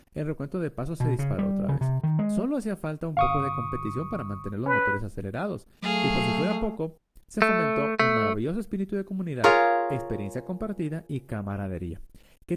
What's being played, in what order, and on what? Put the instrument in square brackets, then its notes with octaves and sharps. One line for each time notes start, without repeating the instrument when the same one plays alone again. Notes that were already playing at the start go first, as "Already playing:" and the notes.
[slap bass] B2
C#3
G3
C#3
C3
D#3
G#3
[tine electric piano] G1 C#6 D#6 [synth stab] F5
[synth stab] C#4 [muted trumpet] B4
[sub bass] F#3 [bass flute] A3 [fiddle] G#4 F5
[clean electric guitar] A3
A3
[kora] F4 G#4 A#4 C#5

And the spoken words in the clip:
el recuento de pasos se disparó otra vez. Solo hacía falta un poco de competición para mantener los motores acelerados, y por si fuera poco, se fomentó un maravilloso espíritu de comunidad, experiencia compartida y camaradería. ¿Qué